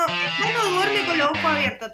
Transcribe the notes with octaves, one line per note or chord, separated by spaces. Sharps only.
F3
E3
E3
D#3
C#3
C3
G#2
G2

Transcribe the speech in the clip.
el Tano duerme con los ojos abiertos,